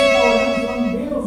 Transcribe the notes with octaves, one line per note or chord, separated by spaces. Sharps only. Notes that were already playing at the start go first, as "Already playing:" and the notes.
Already playing: C#5 E5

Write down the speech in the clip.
você está orando, falando, Deus,